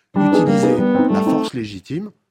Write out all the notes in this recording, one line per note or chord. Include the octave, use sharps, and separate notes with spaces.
G3 D4
B3 D#4 G#4
G3 A#3
B3 D#4 G#4
G3 B3
C4 D#4
G3 A3
C4 D#4